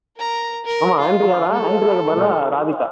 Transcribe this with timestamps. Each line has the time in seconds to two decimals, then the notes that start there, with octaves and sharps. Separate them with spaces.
0.17 A#4 A#5
0.64 A#4
0.99 F4
1.53 A4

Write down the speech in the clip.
ஆமா ஆண்ட்ரியா தான் ஆண்ட்ரியாக்கு பதிலா ராதிகா.